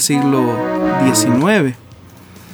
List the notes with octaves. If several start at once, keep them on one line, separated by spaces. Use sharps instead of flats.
B3
D#4
F#3
D#4
A2